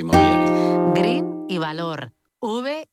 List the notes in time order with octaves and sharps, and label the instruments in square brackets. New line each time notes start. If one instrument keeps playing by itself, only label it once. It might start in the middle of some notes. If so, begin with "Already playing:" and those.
[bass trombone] F3 [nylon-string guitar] D#4 G4